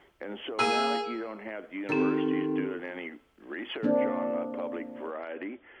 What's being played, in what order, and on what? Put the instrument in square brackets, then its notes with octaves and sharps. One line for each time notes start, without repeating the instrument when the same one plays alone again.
[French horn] A#3 [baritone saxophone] G#4 [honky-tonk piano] E6 D#7
[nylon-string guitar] D#3 G4 [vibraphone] C4 A4
[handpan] A#3 C4 D4